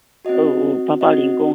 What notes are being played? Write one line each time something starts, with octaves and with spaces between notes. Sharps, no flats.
C4 F#4 D#5
C4 F#4 D#5